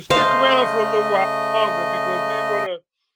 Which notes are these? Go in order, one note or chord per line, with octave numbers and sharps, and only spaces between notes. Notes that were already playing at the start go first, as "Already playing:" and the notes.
C#3 A3 C5 D#5 F5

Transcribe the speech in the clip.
stick around for a little while longer because we want to.